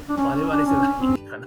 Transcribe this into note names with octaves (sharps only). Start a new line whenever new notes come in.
D4
C#4
C#4
D4
C#4
C4